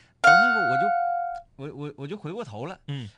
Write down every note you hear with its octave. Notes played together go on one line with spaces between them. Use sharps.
F5 F#5